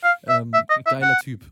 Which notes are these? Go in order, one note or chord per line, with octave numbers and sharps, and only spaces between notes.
F5
E5
E5
D#5
E5
F#5